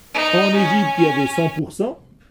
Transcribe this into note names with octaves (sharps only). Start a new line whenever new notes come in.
D#4
C#4
C#4